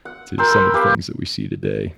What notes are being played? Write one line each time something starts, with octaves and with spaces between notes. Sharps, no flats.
F#5
A#4 G5 C6 E6
A#4 B5
G4 B4 F5